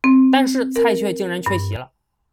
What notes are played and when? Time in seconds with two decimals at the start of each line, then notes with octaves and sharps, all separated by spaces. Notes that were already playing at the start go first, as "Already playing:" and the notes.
0.04 C4
0.76 A#4
1.46 G2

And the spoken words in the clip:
但是蔡确竟然缺席了，